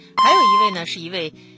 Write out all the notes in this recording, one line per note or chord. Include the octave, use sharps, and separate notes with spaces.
C6